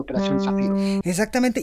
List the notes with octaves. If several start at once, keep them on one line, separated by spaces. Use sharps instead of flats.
G3